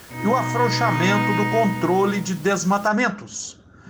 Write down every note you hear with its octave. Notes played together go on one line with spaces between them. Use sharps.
B2 B3 D#4